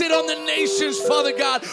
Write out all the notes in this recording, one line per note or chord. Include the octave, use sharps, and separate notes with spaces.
B4 E5 B5
G4
B4 E5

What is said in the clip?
it on the nations, Father God.